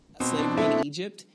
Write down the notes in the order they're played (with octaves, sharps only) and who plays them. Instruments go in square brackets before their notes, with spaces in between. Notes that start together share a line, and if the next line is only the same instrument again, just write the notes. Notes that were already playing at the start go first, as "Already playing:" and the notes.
[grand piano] B2 C4
D4
A3 E4